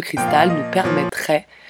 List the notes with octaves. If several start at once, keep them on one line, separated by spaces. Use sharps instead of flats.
A#2 F3 G5
F5
F5
D#5
A#2 F3 C#5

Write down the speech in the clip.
cristal nous permettraient,